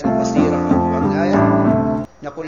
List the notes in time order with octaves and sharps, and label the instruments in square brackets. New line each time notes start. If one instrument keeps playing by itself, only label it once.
[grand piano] C2 C3 A3 F4
F2 F3 D4
F2 F3 A3
G2 D3 G3
A1 A2 G3 D4
D2 C3 A3